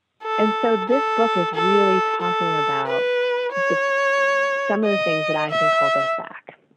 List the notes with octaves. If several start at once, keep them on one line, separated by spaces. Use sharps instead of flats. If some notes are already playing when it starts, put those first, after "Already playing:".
A4
A4
A4
A4
B4
C#5
D#5
E5